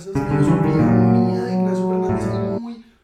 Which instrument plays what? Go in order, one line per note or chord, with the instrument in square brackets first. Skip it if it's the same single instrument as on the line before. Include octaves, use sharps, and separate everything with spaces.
[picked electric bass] C#3 [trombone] G3
[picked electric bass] D3
E3
D#3
[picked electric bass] A#2 [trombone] F#3
[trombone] F#3
[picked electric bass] A2 [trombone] G3